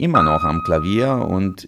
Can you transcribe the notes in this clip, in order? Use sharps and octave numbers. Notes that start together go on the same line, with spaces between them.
D#6